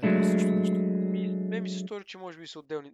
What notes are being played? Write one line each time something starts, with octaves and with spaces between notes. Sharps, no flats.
F#3 G#3 A3 D4